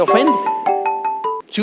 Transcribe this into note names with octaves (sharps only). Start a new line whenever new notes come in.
G4 D5 F#5 C#6
B5
A5
G4 D5 F#5 G5
A5
A5
A4 B5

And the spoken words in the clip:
ofende? Si